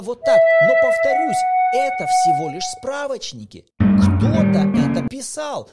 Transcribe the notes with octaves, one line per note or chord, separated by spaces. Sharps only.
E5
F#5
G2 A3
F#2
A2 C#3
D#3 G3
C#3 A#3